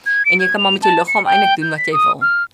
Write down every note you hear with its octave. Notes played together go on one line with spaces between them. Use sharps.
G#6
D7
G#6
F7
A5
C#7
G5
G6
B6
D#6
F6